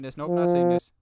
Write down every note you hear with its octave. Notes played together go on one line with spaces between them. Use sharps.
F3